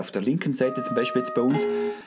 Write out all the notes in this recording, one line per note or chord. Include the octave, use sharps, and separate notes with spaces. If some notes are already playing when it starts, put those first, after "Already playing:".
D#5
A#2 G#4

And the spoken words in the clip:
auf der linken Seite zum Beispiel jetzt bei uns,